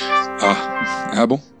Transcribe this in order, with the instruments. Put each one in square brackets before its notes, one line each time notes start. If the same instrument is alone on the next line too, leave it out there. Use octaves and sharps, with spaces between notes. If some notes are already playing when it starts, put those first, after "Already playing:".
Already playing: [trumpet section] G3 C4 G4
D5 D6
C5 C6
C5 C6